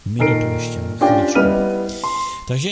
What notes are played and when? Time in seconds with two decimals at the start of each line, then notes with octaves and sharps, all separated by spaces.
0.19 A#2 D#3 A4 A#4 C7 D7
1.01 C#4 D4 F4 G4 G5
1.35 G3 B3 E4 D#5 F6 D#7
2.04 C6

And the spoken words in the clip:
minutu ještě, ano, chviličku. Takže